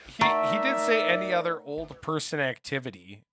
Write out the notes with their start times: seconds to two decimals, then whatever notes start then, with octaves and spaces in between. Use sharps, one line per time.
0.21 A3 D#4 A#4 D5 E5 F#5 A#5 D7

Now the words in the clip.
he he did say any other old person activity.